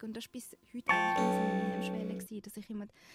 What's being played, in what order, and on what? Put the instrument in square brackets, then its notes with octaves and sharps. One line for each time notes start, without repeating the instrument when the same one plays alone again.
[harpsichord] F3 [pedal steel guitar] G5 A5 C#6
[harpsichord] B1 C#4